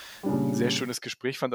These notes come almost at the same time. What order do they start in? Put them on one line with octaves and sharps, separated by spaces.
G3 D4 C#3 A#2